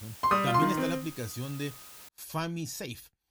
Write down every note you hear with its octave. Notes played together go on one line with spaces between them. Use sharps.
C6
G3 D#6
F4
C6
D#3
C4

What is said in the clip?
¿no? También está la aplicación de FamiSafe.